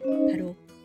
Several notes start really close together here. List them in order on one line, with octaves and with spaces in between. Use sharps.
C5 C#4 D#5 D#4